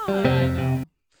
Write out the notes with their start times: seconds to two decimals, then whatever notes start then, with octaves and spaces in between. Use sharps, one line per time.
0.08 G3
0.25 F2 C3 C4
0.42 F2
0.58 C3